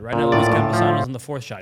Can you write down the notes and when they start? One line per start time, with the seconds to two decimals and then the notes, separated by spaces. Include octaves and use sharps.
0.13 A#2
0.32 A2 D5
0.53 A2
0.73 F3